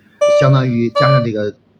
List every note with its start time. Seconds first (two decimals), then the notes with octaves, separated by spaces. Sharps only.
0.22 D5
0.96 D5